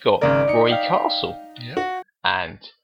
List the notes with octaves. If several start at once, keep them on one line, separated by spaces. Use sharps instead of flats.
G#1 C#3 A#4 D5
D#4 C#7
F5 G5 B6
F#4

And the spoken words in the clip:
got Roy Castle. Yeah. And